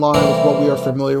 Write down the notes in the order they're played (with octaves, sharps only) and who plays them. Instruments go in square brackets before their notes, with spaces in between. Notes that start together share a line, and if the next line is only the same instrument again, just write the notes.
[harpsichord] C3 E3 G3 A3 A#3 A#4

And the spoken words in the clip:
line with what we are familiar